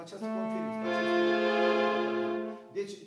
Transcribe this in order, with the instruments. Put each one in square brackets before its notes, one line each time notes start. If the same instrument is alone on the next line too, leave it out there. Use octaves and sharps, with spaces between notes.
[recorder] A3
[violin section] F4 G#4 C5